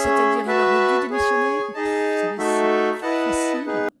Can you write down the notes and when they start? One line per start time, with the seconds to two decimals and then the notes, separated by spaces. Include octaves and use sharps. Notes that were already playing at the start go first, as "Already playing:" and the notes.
Already playing: C#4 G#4 C#5 E5
0.46 F#4 B4 E5 A5
1.10 G#4 C#5 G#5
1.74 D#4 G#4 D#5 A5
2.38 A3 D#4 F#4 A4 E5
3.01 E4 B4 D#5 F#5 A5
3.66 B3 D#4 G#4 B4